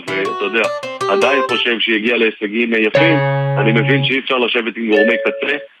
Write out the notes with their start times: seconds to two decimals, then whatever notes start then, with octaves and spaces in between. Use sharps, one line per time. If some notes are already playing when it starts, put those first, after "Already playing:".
0.08 E3
0.25 F#4
0.64 D4
0.83 C4
1.01 G4
1.22 C5
1.49 A4
2.95 C#3 C#5
4.92 A4 C#5 A6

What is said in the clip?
ואתה יודע עדיין חושב שהיא הגיעה להישגים יפים אני מבין שאי אפשר לשבת עם גורמי קצה